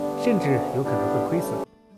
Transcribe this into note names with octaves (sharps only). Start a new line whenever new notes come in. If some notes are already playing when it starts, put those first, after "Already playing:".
Already playing: G2 D3 G3 B3 D4
D2 C#3 F#3
A1 A2 G3 B3 D4
G2 E3 G3 A3 C#4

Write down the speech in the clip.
甚至有可能会亏损。